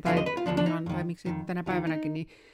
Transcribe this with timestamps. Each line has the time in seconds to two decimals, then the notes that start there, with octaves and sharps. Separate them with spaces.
0.06 D#2 D3 F3 F5
0.17 D#5
0.26 B4
0.37 F4
0.46 D#2 D3 F3 D4
0.57 D4
0.66 D#4
0.86 F2 D#3
1.26 F2 D#3
1.66 D#2 D#3 F4
1.87 D#4